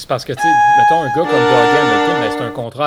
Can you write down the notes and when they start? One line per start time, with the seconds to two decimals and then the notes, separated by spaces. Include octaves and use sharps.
0.39 G#5
1.26 D4 A#4 F#5 A5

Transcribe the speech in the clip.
c'est parce que, tu sais, mettons un gars comme Doug Hamilton, ben, c'est un contrat